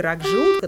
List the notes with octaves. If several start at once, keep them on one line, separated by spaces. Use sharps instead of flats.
G4